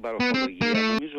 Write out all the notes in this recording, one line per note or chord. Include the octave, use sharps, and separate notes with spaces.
B3
C4
A#3
A3